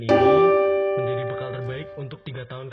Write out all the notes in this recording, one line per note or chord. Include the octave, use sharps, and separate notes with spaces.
G4 D5